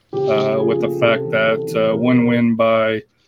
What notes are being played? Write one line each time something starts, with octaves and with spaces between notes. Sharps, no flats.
C#3 G4
C#3
F3 G#4
A3
C3 A4
E3
E3 A4
E3
C3 A#4
C3
A#4